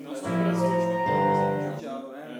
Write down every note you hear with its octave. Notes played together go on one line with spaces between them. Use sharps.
A2 F3 A#3 E4
C5 A#5
G2 D3 C5